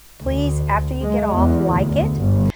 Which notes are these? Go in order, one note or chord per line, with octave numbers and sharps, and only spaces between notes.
D2
G#3
E2
D2
G1